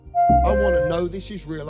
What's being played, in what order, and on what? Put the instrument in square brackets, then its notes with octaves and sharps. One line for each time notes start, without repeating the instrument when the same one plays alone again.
[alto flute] F5
[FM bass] C2
[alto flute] C5